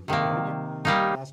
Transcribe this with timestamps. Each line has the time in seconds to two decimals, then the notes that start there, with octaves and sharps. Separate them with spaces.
0.08 C3 D#3 A#3
0.85 G3 A#3 D#4